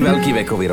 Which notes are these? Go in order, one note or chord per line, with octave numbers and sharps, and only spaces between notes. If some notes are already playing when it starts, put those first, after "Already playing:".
C4
F#3
G#4